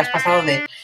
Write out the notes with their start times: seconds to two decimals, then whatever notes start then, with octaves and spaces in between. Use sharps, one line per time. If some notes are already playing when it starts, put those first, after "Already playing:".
0.02 B3
0.15 C4
0.28 D4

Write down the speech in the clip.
has pasado de